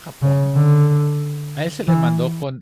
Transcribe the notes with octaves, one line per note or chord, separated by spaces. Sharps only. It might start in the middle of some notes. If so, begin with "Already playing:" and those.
C#3
D3
E3